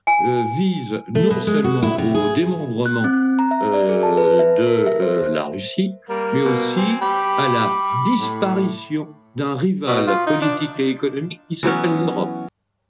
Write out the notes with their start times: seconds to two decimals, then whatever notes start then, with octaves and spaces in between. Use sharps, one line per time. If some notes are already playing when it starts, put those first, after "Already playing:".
0.07 G#5
1.15 A3
1.30 B2
1.47 G#3
1.64 F#4
1.83 E4
1.98 C3
2.15 G#4
2.86 F#6
3.04 C4
3.39 A#5
3.51 E5
3.74 D5
3.89 G#4
4.03 A5
4.17 B4
4.39 E5
4.67 A#4
4.87 E5
5.02 C5
6.09 G3 A#3 A#4
6.45 B2
6.77 C4 G#5
7.02 G4 B5 D6
8.20 A2
9.87 B2
10.07 F4
10.27 D#4
10.42 D4
11.63 E3 F#3 B3 C#4